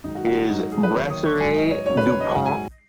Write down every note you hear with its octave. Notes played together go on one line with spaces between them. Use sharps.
G#2 D#3 F#3 D#4
F#4
F#4
F#4
G#2 F#3 D#4
F#4
G#4
B4
D#2 D#3 F#3 C#5
D#6
C#6
G#2 F#3 G#5
D#5
C#5
D#2 C#3 F#3 C#5
B4
C#5
D#5
G#2 F#3 F#5
G#5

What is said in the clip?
is Brasserie Dupont